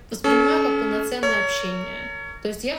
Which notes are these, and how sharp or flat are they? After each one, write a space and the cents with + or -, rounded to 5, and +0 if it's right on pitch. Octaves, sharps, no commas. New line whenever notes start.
C#4 +15 A4 -40
A#4 -35 C#5 +20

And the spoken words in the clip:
воспринимаю как полноценное общение. То есть я